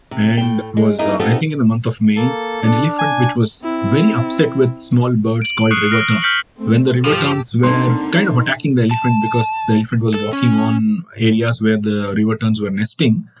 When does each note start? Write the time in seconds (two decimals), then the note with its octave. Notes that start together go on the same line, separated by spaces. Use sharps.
0.11 C3
0.37 A2 G5
0.77 G#3
0.99 F2 A#3 D#4 E4 G#4 D#5
1.19 B3 C4 D#4 F4 G4 A4
2.17 A#3 A4
2.63 D4
2.99 G#5
3.63 C4 E4
5.42 D7 F#7
5.71 C#6 D#6 F6 F#6 C7 C#7
5.91 F6 A#6 D7
6.22 F6 G6 B6 C#7 F#7
6.58 A3 C4
7.05 G2 F3 G4 A5 E6
7.63 D3 A#3 C4 D#4 C6
8.91 A5
10.14 A4
10.33 C#4